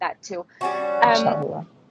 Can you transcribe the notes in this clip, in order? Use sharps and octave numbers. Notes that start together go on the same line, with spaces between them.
G3 C#4 F#4